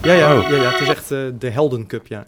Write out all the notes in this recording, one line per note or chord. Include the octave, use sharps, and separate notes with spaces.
F#4 E5 C#6 F#6